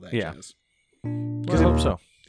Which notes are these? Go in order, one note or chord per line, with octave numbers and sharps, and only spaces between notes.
A#2 D4
D#2 A#2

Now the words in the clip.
that Yeah. jazz Well, I hope so.